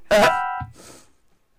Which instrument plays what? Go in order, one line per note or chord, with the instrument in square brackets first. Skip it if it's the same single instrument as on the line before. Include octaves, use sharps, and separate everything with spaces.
[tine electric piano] F#5 G5 B5 E6 F6 G6